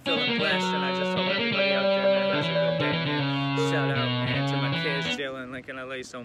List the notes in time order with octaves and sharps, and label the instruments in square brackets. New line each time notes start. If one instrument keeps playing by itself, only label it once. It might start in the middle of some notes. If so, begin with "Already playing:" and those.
[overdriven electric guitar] C#4
B3
A#3
G3
[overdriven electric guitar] F#3 [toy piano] C#5
[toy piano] B4
B4
C#5
C#5
[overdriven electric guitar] F#3 [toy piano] C#5
[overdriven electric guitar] G3 [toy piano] C#5
[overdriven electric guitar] A#3
G3
[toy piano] D5
C#5
D5
D5
C#5
[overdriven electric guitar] D3 [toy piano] B4
[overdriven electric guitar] E3 [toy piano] C#5
[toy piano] D5
C#5
[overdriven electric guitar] D3 [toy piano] B4
[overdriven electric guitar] E3
D3
C#3
[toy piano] A#4
[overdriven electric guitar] B2
B2
[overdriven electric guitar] C#3 [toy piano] C#5
[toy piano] D4
[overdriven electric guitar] E3 [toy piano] C#4
[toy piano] E4
D4
[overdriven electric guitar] B3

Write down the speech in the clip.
feeling blessed, and I just hope everybody out there, man, has a good day, man. Shout out, man, to my kids, Jill Lincoln. You so